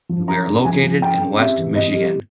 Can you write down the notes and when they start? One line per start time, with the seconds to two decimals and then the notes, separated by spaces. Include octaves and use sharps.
0.09 F3
0.28 C#3 A#5
0.46 C#3
0.65 F3 G#5
0.83 F3
1.01 C#3 G5
1.20 C#3
1.38 C3 E5
1.57 E3
1.75 C3 D#5
1.94 G3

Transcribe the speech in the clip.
and we are located in West Michigan.